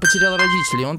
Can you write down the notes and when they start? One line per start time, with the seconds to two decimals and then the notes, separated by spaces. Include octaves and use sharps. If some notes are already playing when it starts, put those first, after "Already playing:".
0.05 G6
0.39 C6